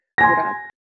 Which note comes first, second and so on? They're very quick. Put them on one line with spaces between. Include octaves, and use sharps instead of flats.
A#6 G#5 C6